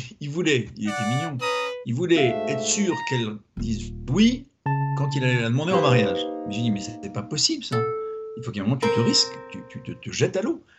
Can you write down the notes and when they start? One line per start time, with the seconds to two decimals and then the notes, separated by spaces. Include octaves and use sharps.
0.87 D5 F#5
1.41 C#4 B4 A#5 D#6
2.16 G#2 A3 F#4 E5 F5
2.91 A#5
3.57 D#1 A#3
4.66 C#3 A5
5.71 A#3 D#4 G4 B4 C5
7.72 A4
8.82 C4 A#4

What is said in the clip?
il voulait, il était mignon, il voulait être sûr qu'elle dise oui quand il allait la demander en mariage. Mais j'ai dit, mais c'est pas possible ça. Il faut qu'à un moment tu te risques, tu, te, jettes à l'eau.